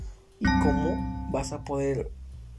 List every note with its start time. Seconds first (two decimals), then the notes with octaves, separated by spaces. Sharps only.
0.45 C2 G2 F#3 C4 A5